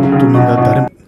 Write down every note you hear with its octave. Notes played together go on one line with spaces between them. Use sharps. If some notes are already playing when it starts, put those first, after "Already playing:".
Already playing: C#3 F#3
C#3
B2
B2